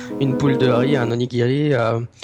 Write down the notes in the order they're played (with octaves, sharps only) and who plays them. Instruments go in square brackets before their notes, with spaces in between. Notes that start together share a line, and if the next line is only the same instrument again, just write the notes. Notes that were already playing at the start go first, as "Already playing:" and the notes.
Already playing: [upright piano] B3
[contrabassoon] G#2
[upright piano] B3
A#3
B3
B3
B3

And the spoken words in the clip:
une boule de riz, un onigiri, euh,